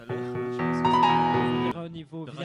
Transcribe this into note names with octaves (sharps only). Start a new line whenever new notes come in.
B2
B2
E2
B2 A#5
B5
G#5 A#5
E2
B2